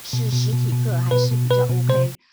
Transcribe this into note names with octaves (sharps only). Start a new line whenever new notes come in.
B2
B2
B2
B2
B2
B2 B4
B2
B2 B4
B2
C3 C5